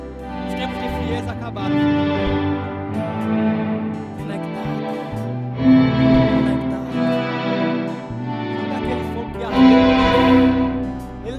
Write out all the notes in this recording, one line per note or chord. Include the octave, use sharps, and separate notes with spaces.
F#2 F#3 B3 D4 G4
F#2 D3 G3 D4
A2 E3 A3
D3 A3 E4 G4
D2 C3 E3 A3 E4
E3 G3 B3 E4
B2 A3 D4 F#4
F#2 F#3 C4 E4 B4